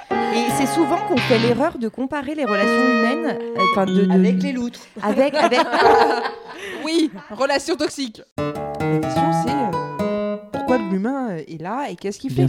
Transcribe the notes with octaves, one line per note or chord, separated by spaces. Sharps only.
A#3 G4 G#4
G#2 C#3
C2 C3
D#5
A#3
C#6
F#3
G4 A4 A#4 F5 G5 G#5
D3
D2
D#3
C3
E3
C#3
B4
G#3
C#4
E4